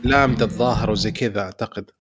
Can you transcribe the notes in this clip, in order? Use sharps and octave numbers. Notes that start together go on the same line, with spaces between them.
F#1 G#2
C2 C#3 A3 A#3
F3
F1 E3 F#3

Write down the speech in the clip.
LaMDA الظاهر وزي كذا أعتقد.